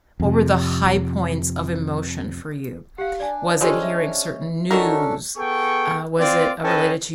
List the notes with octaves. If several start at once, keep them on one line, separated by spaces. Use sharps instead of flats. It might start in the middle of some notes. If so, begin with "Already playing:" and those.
F2 C3
G4 F5 F#5
D4 D5 G#5
C3 G#3 C#4 F4 G4 A4
E5
D#3 C#4 D4 F#4 A4 A#4
B3 G#4 A4 G5 C#6
C4 F4 D5
C#4 A4 B4 D#5 G5 A5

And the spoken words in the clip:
what were the high points of emotion for you? Was it hearing certain news? Uh, was it uh, related to